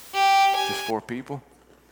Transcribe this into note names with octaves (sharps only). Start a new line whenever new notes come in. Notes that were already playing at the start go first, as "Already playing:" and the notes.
G4
G#5